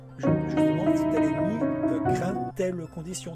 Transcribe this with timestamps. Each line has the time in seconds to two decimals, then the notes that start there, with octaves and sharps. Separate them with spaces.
0.23 C#4
0.26 D#2 D#3 F#3 D#4
0.57 D#4
0.86 E4
1.17 D#4
1.38 D#4
1.61 C#4
1.83 E4
2.05 C#2 B2 F#3 F#4
2.35 F#4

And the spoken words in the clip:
ju- justement, tel ennemi euh, craint telle condition.